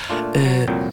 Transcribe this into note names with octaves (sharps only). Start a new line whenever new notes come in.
A#2 A3 D4 F4
F#3
C2 F2 A#2 F#3 G5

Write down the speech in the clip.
Uh,